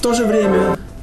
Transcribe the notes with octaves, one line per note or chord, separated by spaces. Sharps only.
F5
E5
D5
F2 D3 G3 A4 C5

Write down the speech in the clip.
то же время